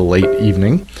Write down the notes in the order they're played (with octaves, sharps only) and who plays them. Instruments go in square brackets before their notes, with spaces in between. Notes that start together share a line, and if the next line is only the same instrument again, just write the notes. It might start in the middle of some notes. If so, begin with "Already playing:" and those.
[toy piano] G4 C5 E5